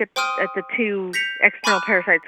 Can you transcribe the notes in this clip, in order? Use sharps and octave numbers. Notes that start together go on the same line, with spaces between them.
C5 G5 C6 D#6 F6 D#7
G6 A#6 B6 C#7 F7
G#5 B5 C#6 D6 F6 F#6